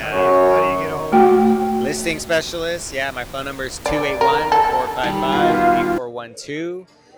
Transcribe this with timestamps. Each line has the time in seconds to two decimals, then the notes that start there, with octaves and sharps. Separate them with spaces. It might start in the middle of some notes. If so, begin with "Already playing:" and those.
0.12 F#2 C#5
1.12 A3 F#4 G5
3.86 D5
4.21 A#4
4.52 A4
5.04 D#3 G3
5.32 B2 F4